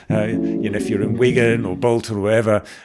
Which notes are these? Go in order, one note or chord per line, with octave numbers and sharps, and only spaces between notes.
F3
A3 C#4 E4
G3
A#3 C#4 F#4
A#2
F3 A3
C#3